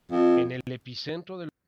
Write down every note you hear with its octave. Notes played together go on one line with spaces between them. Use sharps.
F2